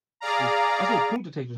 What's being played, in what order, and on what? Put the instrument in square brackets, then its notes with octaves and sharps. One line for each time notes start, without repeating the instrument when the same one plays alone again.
[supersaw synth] G#4 D5 F5 A#5